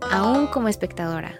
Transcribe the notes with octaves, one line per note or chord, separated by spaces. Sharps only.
B3
A3
G3
G#3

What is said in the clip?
aún como espectadora.